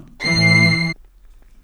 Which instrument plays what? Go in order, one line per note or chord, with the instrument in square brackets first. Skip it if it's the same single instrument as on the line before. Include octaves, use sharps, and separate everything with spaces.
[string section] E3 C7